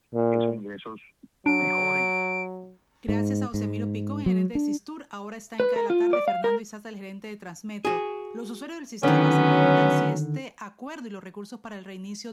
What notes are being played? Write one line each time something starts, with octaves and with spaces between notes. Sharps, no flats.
A#2
F#3 D4 D7
G#2
G#2
F#3
D4
B4
A#4
F4
D5
F5
A#4
F#4 G#4
D3 D#3 F#3 B3 C#4